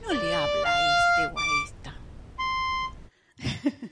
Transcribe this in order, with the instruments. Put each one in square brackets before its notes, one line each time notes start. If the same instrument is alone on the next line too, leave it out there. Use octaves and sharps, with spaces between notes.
[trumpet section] D5
F5
D6
[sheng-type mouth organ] C6